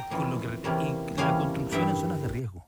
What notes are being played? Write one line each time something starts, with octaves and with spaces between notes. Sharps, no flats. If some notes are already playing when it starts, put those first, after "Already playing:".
Already playing: G5 A#5
F2 E3 A#3 C#4
E2 C3 G3 A#3 C#4
E2 C3 G3 A#3 C#4 F5 G#5
G2 E3 A#3 E5 G5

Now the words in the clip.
eh, con lo que, y la construcción en zonas de riesgo.